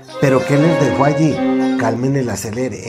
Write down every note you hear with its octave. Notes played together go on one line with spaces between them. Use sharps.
C5
C4 D#4 G#4 C#5
C#5
C4 G4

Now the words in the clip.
Pero ¿qué les dejó allí? Calmen el acelere.